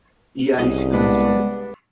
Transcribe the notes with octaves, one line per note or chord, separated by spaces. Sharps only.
C2 C#4 G#4 D#5
G#3 B3 D4